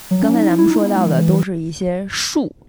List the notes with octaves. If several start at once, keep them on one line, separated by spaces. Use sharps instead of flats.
F#3
C#4
D#4
E4
E4
D#4
B3
G#3
E3